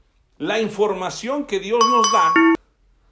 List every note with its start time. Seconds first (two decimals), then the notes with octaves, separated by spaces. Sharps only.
1.81 C#6
2.04 C#6
2.36 E4